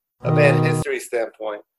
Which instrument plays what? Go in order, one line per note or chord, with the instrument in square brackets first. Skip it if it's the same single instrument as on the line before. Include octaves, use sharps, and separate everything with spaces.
[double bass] B2 D#3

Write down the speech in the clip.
a band history standpoint